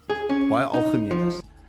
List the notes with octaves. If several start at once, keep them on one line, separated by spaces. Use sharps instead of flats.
G#4
C#4
D#4
F3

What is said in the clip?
baie algemeen is,